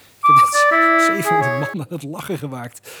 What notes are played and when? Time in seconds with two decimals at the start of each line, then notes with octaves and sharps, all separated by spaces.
0.24 D6
0.54 D5
0.71 E4
1.26 G#4
1.41 C#5